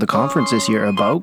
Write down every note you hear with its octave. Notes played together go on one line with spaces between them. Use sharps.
C#4 D#6
C6
C#6
D#7
F5 C6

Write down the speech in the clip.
the conference this year about